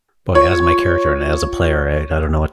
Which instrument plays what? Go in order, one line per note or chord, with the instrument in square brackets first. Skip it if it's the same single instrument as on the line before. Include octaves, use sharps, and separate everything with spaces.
[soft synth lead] F4 [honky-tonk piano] C#5